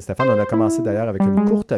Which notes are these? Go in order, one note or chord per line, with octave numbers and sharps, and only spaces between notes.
C5
E4
G3
G#3